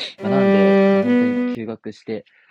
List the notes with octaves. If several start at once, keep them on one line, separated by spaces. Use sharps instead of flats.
G3
B3